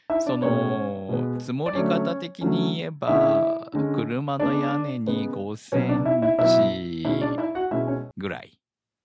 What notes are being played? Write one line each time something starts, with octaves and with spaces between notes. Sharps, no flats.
E4 E5
D4 D5
B2 G#3 B3 C#4 C#5
B2 G#3 B3
D5
D3 F#3 A3 C#4 C#5
D3 F#3 A3 C#4
D3 G#3 C#4 E4 E5
D3 G#3 C#4
C#3 G#3 B3 D4 D5
C#3 G#3 B3
B2 F#3 B3 C#4 C#5
D4 D5
E4 E5
E4 E5
B2 F#3 B3 E4 E5
B2 G#3 C#4 E4 E5
D4 D5
E4 E5
F#4 F#5
B2 G#3 C#4 E4 E5
C#4 C#5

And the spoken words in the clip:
その、積もり方的に言えば、車の屋根に5センチ ぐらい。